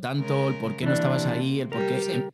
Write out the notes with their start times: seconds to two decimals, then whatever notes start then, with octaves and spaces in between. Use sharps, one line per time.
0.18 C#3 G#3 A#4
0.83 C3 E3 A#3 D4
1.72 G3 G4 A#4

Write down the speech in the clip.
tanto, el por qué no estabas ahí, el por qué. Sí. em,